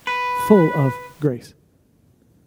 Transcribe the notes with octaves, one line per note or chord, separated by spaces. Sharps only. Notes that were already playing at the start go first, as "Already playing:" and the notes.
B4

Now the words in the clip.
full of grace,